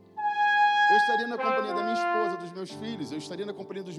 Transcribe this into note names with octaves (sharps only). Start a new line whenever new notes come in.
G#5
C4
F4